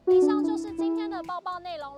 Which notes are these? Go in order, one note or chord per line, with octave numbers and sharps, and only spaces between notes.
F#4
D4
E4
E4